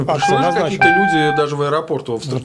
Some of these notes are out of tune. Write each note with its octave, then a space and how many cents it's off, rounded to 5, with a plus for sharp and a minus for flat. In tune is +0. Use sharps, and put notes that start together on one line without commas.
G5 +45
G5 +0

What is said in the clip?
А, Пришли какие-то люди даже в аэропорту его встречать.